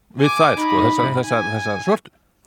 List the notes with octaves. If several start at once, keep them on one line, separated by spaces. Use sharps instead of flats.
G#5 D6
D#4 B5
G#5